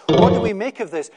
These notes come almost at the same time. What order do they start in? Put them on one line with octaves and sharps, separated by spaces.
D#3 C3 F3 F#2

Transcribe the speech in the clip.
What do we make of this?